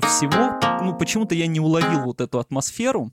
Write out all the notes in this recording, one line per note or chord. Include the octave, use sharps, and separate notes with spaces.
A#3 D#4
G#3 C4
F3 A#3
G#3 C4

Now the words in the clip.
всего, ну, почему-то я не уловил вот эту атмосферу.